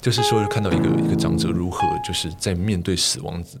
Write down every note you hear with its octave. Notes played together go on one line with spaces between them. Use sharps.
G#4
E2 A2 C#3 E3
G#5